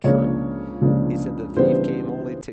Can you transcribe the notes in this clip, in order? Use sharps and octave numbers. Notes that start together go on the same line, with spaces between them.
C#2 C#3 F3 A#3 D4 C#5
C#2 C#3 F3 A#3 D4
C#3 E3 G3 B3 D4 C5